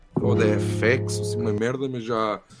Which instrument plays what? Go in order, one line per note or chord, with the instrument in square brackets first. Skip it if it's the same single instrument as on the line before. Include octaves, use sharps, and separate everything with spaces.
[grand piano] G#2 F3 G#3